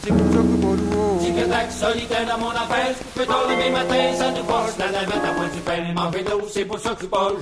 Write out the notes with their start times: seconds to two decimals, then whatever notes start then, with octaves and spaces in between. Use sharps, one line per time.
0.10 B1 E2
3.28 A4 D5 C#6
3.49 F3 G#3 F4 A4 B6 C7 G7
3.98 C5 E5 G#5
5.13 D4 F4 G#4 C#5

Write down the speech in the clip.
c'est pour ça que nouveau. Tic-tac, solitaire dans mon affaire, je couche tard levé matin, ça nous force la navette à boire du pain, manger de l'eau, c'est pour ça que je suis pas au